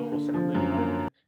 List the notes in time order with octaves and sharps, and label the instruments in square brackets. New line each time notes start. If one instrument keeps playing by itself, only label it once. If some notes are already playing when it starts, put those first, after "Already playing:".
Already playing: [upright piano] D3 A#3
D3
F3
F#2
A#3